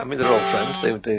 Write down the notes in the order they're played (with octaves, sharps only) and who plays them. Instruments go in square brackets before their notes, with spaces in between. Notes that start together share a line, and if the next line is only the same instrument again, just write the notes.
[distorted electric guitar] F#3 [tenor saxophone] A3 [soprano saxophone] G4 [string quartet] G5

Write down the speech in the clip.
I mean they're old friends. They they,